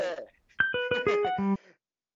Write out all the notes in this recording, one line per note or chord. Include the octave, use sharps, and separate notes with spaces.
G6
B4
B4
G#4
F#5
G3